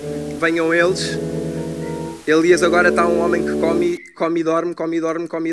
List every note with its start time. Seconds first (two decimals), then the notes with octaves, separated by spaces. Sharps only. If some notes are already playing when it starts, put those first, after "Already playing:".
Already playing: D#2 D3
0.09 C#4
0.23 C4
0.31 B3
0.37 C4
0.51 D#4
0.60 F#4
0.66 D#2 C#3 E3 F4
0.87 G#4
1.01 G#4
1.09 A4
1.31 A4
1.53 A#4
1.74 A#4
2.39 D2 D3
2.83 B4
2.96 A4
3.11 G#4
3.25 G#4
3.47 G4
3.62 G#4
3.69 G4